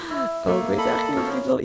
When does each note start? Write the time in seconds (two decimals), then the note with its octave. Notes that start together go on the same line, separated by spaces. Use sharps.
0.11 E4
0.47 A3 A#3
0.78 A4 D#5 A5 B5
1.17 B2 F3 C#4